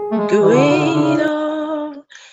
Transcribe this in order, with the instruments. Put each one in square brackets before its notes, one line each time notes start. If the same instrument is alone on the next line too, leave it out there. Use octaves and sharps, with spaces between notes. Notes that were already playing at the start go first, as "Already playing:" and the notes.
Already playing: [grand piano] G#4
[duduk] A3
G#3
G#3
E3
[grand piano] E4
[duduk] D3 [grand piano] F#4
[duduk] C#3 [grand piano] F#4
[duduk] D3
[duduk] C#3 [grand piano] E4
[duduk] D3 [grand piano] D4
[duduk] C#3
[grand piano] E4